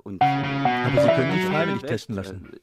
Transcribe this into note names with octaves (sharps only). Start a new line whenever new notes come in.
C#3 F#5
C#3
B2 F#5
C#3
D5
E3 E5
F#3
G3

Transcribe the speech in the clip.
Und, äh, Aber Sie können sich freiwillig testen lassen.